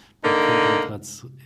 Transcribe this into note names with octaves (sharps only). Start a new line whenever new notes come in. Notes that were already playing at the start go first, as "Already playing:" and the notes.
D3 A#3 D#4